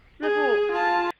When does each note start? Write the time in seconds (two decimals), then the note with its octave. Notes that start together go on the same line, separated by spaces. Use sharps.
0.23 G#4
0.72 F4 A5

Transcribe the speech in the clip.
师傅，